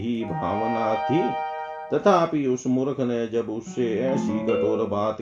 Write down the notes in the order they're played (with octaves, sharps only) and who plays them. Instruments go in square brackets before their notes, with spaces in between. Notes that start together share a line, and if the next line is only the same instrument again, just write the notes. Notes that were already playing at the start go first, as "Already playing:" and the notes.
[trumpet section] A#4 D#5 G5
[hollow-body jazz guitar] F#3
[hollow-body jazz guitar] C3 F3 [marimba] G#3 A3
[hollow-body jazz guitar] E4 C#5
[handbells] B4 C5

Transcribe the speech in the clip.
ही भावना थी तथापि उस मूर्ख ने जब उससे ऐसी कठोर बात